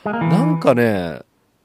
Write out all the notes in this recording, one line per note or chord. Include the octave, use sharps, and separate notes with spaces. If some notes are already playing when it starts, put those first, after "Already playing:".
G#3
A#3
E3